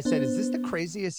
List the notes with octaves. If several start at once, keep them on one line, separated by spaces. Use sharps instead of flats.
B3 D4 C5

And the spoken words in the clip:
said, Is this the craziest